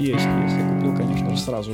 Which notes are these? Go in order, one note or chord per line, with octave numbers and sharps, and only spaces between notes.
C#3 F#3